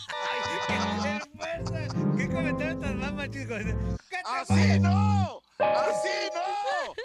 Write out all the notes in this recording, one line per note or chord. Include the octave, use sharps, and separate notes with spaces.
B4 D5 A5 A#5
F#2 G#3
A1 F2 C3
D3 D#3 F3 G3 G#3
G1 E2 G#3 C4
A1 D2 G3
A2
B1 G#2 F3 A3
G2
C5 D5 D#5 G#5